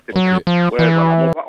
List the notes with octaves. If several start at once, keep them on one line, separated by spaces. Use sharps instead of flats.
F#3
F3
E3